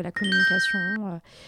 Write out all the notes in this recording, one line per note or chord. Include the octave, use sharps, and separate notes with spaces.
A#6
G7
G6
A#6